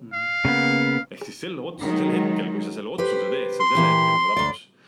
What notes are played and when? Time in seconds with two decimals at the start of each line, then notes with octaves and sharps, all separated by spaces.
0.13 F5
0.45 C#3 A#3 B3
1.81 D#3 F#3 G#3
2.98 G4 B4 C5
3.60 C6
3.75 A#2 E3 G4
4.36 D2 D5